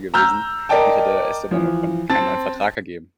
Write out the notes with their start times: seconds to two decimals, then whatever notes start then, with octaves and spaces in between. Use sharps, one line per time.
0.14 A#5 E6 F6 G6
0.69 A#4 D5 D#5 G5 A5
1.51 E3 F3
2.09 C4 A5 A6